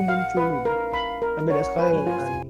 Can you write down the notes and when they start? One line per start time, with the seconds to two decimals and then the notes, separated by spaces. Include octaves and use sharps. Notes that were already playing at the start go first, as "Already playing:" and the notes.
Already playing: F#5
0.08 F5
0.37 B4
0.65 A#4 F5
0.93 B5
1.22 A#4
1.50 C#5 F#5
1.79 B4 G#5
2.07 F4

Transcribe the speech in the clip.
muncul gitu. Kan beda sekali Iya dengan